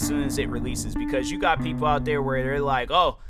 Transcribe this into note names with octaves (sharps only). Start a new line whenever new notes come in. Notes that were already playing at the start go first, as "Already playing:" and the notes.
D2 G2 A#3 D4
D4
C3 B3